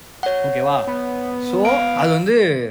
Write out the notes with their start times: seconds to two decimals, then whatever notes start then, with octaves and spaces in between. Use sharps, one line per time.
0.23 C#5 F#5
0.87 B3
1.65 F5 D7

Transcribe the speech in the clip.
ஓகேவா? ஸோ அது வந்து